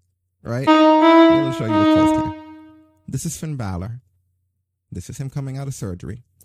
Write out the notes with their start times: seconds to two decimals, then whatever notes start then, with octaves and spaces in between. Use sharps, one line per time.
0.67 D#4
1.02 E4
1.70 D#4